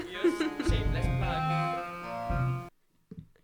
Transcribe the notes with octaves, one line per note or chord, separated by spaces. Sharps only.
G#3
D3
G#2 G#3
A#2
F3
C3
D#3 C4
F3
F3
A#2
C3 F3